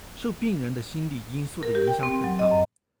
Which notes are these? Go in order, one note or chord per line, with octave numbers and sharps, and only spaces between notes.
A#4
G4
G5
C4
F#3
D#5
F#2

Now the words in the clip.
受病人的心理因素的影响很大，